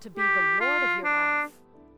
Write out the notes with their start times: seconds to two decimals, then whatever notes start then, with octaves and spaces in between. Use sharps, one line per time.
0.17 G4
0.60 F4
1.04 D4